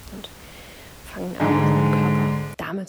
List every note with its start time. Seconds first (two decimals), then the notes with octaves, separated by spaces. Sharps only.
1.40 G#2 D3 G#3